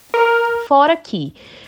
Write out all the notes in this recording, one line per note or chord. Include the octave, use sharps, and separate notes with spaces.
A#4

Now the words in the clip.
Fora que